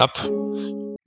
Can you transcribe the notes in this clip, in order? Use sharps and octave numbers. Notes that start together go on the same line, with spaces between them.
G#3 C#4 G#4 C#5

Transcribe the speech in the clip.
ab, ein